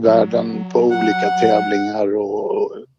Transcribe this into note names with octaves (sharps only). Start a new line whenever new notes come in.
F#3
F#5